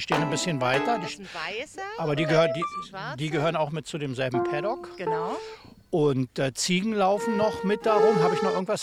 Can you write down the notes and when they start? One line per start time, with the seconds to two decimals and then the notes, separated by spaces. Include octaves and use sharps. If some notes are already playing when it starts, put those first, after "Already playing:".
0.12 A3 C4 D4 G#4 E5 B5
0.74 D3 G#4 A4 E5
2.17 D#5
2.36 E5
2.62 D6
4.34 F4
5.07 A4
7.17 A#4
7.85 G#4 A4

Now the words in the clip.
stehen Da ein bisschen weiter. Die, ist ein weißer aber die, daneben die, die gehören auch mit zu demselben Paddock. Genau. Und äh, Ziegen laufen noch mit darum. Habe ich noch irgendwas